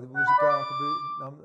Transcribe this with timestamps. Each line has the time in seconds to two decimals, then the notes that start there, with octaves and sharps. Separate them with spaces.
0.16 F#5
0.27 B5
0.38 D5
0.49 D6